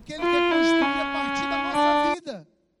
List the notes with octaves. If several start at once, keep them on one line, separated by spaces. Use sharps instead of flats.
F4
E4
C#4
D4